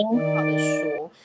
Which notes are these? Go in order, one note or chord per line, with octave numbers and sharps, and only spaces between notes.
D#3 D5